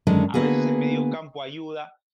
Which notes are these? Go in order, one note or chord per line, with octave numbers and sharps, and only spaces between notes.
F#2 D3 D#3 G#3 D4
D3 A#3 B3 F#4 G#4